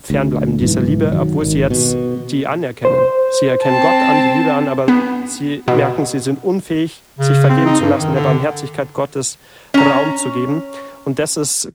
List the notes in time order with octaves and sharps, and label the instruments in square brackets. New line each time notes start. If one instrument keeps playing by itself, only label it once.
[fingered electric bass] D2
F#1 B1 G#2 E3
D#3 F#3
G#1 D#3
B2
[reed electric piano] C5
[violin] C4 A5
[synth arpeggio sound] B3
B2
[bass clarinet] C#3
C4
D#4
G2
D#3
D3
[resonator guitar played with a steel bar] C#4 A#5